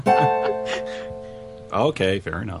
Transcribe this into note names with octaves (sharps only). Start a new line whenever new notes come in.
A3 C5 F#5 A5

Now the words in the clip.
okay, fair enough.